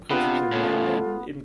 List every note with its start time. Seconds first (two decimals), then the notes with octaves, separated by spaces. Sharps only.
0.10 C3 B3 D4 F4
0.52 A2 C#3 A4